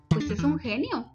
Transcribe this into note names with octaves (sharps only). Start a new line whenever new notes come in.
D#3
D4
F3
E3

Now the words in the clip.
pues es un genio.